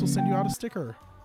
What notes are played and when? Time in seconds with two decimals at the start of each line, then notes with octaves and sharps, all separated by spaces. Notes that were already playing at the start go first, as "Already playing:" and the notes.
Already playing: C#3 F3 A#3 C#4
0.18 G5